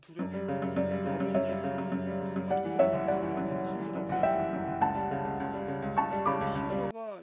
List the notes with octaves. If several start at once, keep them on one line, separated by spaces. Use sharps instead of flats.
F#2
G3
C#3
F#2
F#2 D5
G3
C#3
F#2
F#2 C#5 E5
G3
C#3
F#2
F#2
G3
C#3
F#2
G3 D5 F#5
E3
F#2 C#5 E5
F#1
G3 D5 F#5
E3
F#2
F#1
G3
E3
F#2
F#1 F#5
G3 E5 G5
E3
F#2
F#1
C#2 F#5 A5
G3
C#3
C#2
C#2
G3
C#3
C#2
C#2 A5 C#6
G3
C#3 B5 D6
C#2
C#2
G3